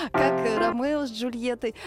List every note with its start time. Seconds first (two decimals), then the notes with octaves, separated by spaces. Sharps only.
0.14 C3 F3 C4 F4 G4
0.57 F4